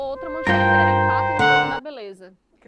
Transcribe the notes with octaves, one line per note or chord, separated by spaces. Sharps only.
C5
G2 F4 A#4 G5
D3 F#5